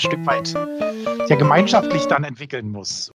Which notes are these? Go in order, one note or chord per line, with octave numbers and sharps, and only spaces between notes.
E3 C5
E3 C#5
D4 D5
A3 D#5
A#3 D5
D5
G3 B4
C5
A#3 C#5
D5
D4
C#5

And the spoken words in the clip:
Stück weit ja gemeinschaftlich dann entwickeln muss.